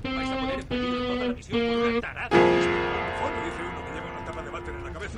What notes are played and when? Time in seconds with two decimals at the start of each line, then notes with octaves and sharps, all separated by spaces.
0.05 C4
0.71 B3
1.53 A#3
2.31 C2 F2 F3 A#3 G#4